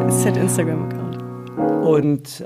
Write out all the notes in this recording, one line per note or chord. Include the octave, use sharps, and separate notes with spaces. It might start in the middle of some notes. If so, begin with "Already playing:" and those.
Already playing: B2 F#3 A#3 C#4
D#3 A#3 C#4 G#4 B4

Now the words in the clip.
Set Instagram-Account. Und